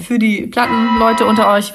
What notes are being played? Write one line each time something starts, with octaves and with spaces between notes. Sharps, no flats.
C4 C5 D#5 B5